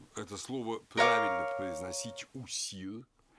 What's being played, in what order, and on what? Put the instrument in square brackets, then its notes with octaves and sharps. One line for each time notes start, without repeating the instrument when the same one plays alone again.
[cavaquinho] A#4 C#5 F5 D6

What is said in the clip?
это слово правильно произносить «усир»,